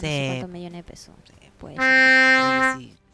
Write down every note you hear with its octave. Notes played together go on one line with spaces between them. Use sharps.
C4